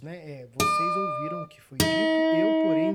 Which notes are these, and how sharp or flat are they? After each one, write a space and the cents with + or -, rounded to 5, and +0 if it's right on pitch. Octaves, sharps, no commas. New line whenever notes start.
D5 +45
D#4 +45